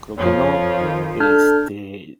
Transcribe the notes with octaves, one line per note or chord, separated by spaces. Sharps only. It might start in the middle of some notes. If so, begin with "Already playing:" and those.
F2 F3 C#5
D#3
D4 A4 F6 G6